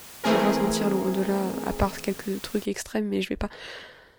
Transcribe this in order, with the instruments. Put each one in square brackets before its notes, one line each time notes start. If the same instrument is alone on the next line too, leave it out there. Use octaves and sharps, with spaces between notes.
[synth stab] E3 A3 C4 G#4 A#4